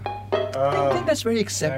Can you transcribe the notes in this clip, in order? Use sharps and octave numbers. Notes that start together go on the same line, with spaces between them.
G#5
G#4 D#5 E5
G3
A#3 C4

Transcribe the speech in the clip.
I Uh, think that's very accept.